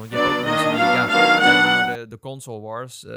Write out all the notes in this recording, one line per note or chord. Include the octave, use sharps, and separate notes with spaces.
F#3 B3 D4 D5
D#3 A#3 D4 D#5
F#3 B3 D4 F5
D#3 F#3 B3 D4 F5
F#3 B3 D4 F#5